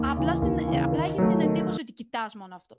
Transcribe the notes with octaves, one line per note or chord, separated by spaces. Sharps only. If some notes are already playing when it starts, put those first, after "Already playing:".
Already playing: D#2
C#3 E3
D#2
C#3 E3
D#3
F#3 A3
D#3